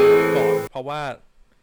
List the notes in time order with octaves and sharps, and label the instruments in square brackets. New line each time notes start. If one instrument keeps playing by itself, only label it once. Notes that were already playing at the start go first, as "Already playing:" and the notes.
Already playing: [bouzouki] A2 E3 G#3 C4